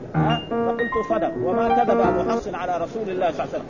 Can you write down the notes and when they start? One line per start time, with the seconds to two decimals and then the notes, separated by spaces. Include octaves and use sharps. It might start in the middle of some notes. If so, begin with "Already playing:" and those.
0.14 D#2
0.30 F7
0.51 A#3
0.79 A#6
0.92 C6
1.10 E4
1.36 B2
1.52 A#3
1.70 G5
1.88 A#3
2.04 B1
2.26 A#3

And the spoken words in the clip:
ها؟ فقلت صدق. وما كذب أبو حفص على رسول الله صلى الله عليه وسلم.